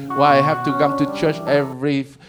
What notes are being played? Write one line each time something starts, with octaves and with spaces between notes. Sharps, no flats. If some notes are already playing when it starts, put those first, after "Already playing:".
Already playing: C#3
F#4
B2
F#4
C#4
D4
G3
E3
A4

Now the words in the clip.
Why I have to come to church every